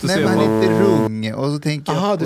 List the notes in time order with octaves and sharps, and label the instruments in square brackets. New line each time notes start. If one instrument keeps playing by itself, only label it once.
[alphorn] A2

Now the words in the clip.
Du Nej ser men han är fram- inte rung och så tänker jag Aha, på